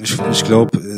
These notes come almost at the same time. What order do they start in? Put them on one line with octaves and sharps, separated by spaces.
G2 D3 D#3